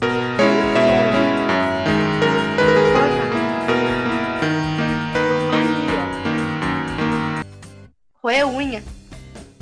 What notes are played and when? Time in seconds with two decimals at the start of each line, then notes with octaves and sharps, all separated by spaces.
0.02 B2 A#4
0.39 G#3 C#4 E4 C#5
0.75 B2 E5
1.12 G#3 C#4 E4
1.49 F#2
1.86 D#3 G#3
2.22 F#2 A#4
2.58 D#3 G#3 B4
2.68 A#4
2.76 G#4
2.85 A#4
2.95 B2 G#4
3.32 A#3 E4
3.68 B2 A#4
4.06 A#3 E4
4.42 D#3
4.78 A#3 D#4
5.15 D#3 B4
5.52 A#3 D#4
5.88 F#2
6.25 D#3 A#3
6.62 F#2
6.98 D#3 A#3